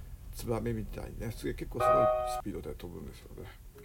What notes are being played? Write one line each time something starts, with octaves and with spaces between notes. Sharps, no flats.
F#4 C5 D#5 G5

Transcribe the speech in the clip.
ツバメみたいにねすげえ結構すごいスピードで飛ぶんですよね。